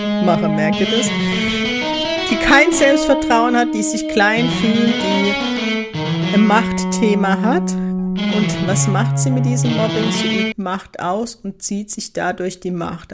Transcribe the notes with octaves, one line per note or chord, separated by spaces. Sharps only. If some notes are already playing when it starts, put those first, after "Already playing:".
Already playing: G#3
G#3
A3
G#3
F#3
F#3
A3
A3
B3
D#4
D#4
E4
F#4
E4
C#4
D#4
E3
F#3
G#3
G#3
B3
D#4
C#4
C#4
B3
A3
D#3
E3
F#3
G#3
F#3
E3
E3
C#3
D#3
E3
E3
G#3
F#3
A3
A3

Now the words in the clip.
mache, merkt ihr das? Die kein Selbstvertrauen hat, die sich klein fühlt, die ein Machtthema hat. Und was macht sie mit diesem Mobbing? Sie übt Macht aus und zieht sich dadurch die Macht.